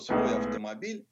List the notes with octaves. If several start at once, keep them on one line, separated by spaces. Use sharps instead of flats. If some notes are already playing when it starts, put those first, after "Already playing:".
B1 A2 G#3 B3